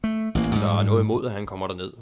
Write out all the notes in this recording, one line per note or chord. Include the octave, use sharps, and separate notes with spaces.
A3
A1 E3 A#3
G#2 G3